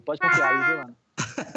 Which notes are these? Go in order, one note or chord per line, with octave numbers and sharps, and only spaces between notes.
F#4
F4
F4
F#4
F4